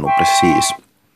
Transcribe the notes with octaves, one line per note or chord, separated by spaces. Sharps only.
E5 G5 C6 C#6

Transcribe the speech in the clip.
nog precis.